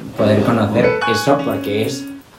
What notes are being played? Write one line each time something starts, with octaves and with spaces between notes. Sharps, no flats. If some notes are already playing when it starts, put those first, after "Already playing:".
G3 C4 C#4
C#4
A4 B4 C#7
G#5 C#6 F#6
C#4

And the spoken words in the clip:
poder conocer eso porque es,